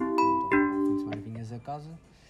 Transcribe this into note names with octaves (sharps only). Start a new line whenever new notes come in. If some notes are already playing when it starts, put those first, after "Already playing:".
Already playing: C4 E4 G4
B5
D4 G4